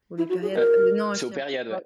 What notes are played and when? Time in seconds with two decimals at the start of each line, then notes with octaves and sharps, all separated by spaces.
0.18 E4
0.29 F#4
0.42 G#4
0.55 A#4